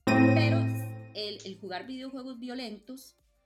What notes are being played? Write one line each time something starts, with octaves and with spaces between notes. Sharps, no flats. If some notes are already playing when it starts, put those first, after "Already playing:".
A2 C4 A#6 D#7